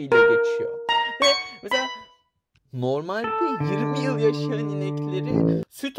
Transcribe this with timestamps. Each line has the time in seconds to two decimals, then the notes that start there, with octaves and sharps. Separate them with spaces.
0.12 A#4
0.89 A#5
1.22 C#6
1.71 B5
3.24 A4
3.60 D3
5.31 A1